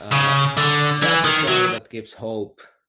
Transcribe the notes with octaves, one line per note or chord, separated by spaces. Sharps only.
C#3
D3
E3
D#3
F#3